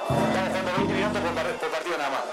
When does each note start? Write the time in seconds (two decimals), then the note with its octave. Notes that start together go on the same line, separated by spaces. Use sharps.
0.10 E1 D2 C3 E3 F5
0.77 G1 G2 E3 A#5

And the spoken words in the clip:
Estamos jugando 20 minutos por, partido nada más.